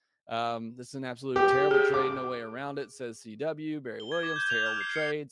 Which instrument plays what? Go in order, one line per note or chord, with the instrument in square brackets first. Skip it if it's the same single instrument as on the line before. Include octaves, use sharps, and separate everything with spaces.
[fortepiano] G4
[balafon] G#4
[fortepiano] D6
[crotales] G7
G#6
D6
G6
F7
F6
C7
C#7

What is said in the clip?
Um, this is an absolute terrible trade, no way around it, says CW. Barry Williams, terrible trade.